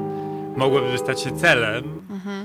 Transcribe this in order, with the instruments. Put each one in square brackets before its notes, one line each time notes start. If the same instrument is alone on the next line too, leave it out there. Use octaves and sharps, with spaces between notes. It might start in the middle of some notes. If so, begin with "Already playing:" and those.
Already playing: [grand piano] G#2 D#3 G3 G4
G#4
G4
B4
G#4
G4
G#4
D#2 D#3 G#3